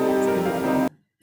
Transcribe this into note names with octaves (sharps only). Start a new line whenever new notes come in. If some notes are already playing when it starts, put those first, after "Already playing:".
Already playing: C3 G3 C4 D#4 A4
G4
A#4
F5
C3 G3 C4 D#4